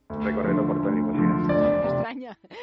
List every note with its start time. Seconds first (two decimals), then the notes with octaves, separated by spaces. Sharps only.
0.10 D2
0.44 D3 F3
0.79 D2
1.14 D3 F3
1.49 F1 D5
1.84 C3